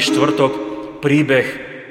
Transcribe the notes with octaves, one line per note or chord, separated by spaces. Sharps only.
D#4 E4 G#4